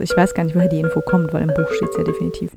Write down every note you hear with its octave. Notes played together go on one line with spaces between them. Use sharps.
B4
C#5
B4
B4
C#5
B4
A4
G4
A4
G4